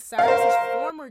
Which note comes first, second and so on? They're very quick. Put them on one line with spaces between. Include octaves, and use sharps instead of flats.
F5 A#4 C5